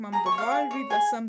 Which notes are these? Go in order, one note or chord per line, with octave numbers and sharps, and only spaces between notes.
G#4 A#5
C#6
C#5
F5
G#4
C#5
G#4 G#5